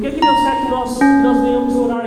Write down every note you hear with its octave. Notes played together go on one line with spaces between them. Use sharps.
A#5
C#4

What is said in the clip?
que, que Deus quer que nós, que nós venhamos orar